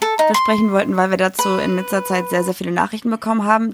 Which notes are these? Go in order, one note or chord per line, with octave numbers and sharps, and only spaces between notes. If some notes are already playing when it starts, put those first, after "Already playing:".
A4
D#4
C6
B4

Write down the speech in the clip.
besprechen wollten, weil wir dazu in letzter Zeit sehr, sehr viele Nachrichten bekommen haben.